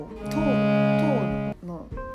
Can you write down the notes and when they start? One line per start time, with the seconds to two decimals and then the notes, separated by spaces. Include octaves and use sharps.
0.21 C#3 G#3